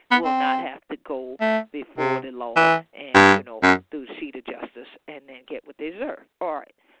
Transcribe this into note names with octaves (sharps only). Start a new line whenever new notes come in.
B3
C4
A3
C3
E3
G2
F#2